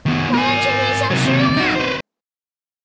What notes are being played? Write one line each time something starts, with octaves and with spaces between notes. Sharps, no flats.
D#3 B3
A#4 G#5
C3 F#3
D#2 C3
D#4 F#4
B4 C5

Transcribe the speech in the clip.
完完全全消失了！